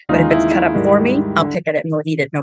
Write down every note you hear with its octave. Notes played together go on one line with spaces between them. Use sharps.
D#2 C#3 E3 G#3 D#4 F4
E4
E4
G#2 D#3 G3
D3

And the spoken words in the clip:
But if it's cut up for me, I'll pick it and we'll eat it, no